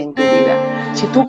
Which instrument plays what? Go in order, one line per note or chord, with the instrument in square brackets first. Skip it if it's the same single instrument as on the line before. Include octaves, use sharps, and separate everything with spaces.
[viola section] D3 A#3 D4 [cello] C4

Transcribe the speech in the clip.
en tu vida. Si tú